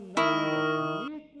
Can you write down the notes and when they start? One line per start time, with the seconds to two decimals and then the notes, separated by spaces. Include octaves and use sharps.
0.17 D#3 E4 A#4 C#6 D#6 F6